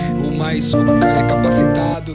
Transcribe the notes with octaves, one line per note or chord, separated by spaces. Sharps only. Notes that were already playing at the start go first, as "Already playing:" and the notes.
Already playing: D3 F3 F4
A#3
D3
A#3
A#2 D4 D5
D4 D5
A#3
F4 F5
A#2 F5
D5
A#3
C5
D3 D4 D5